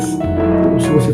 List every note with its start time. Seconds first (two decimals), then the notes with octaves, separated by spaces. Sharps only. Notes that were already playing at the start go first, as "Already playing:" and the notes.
Already playing: D#3 F#3 A3 E4 F#5
0.20 E5
0.37 F#3 A3 E4 E5
0.52 D#5
0.83 F#3 C#5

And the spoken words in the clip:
se, se você